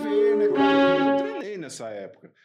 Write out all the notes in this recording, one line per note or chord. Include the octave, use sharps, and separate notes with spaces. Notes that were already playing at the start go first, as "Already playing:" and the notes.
Already playing: D4
G#4
F#4
C#4 G4
F#4